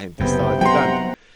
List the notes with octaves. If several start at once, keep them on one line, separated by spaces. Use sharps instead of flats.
F#1 F#2 C3 B3 G5
F#3 B3 F#5 G5 A#5 C6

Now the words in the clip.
gente estaba llegando.